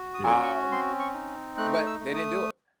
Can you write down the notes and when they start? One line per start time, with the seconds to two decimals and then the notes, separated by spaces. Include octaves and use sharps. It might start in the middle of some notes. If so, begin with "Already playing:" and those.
Already playing: F#4
0.14 D#6
0.29 C#4
0.43 C#6
0.72 C4 C6
0.99 C#6
1.14 D#4
1.57 A3 F#6
1.86 E6
2.00 A3
2.14 D#6